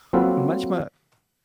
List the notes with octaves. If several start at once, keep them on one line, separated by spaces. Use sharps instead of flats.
F#3 A#3 C4 F4 A4 B4